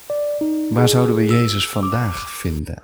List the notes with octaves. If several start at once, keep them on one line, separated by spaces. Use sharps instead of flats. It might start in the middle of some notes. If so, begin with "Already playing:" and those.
D5
D#4
G#4
E6
D6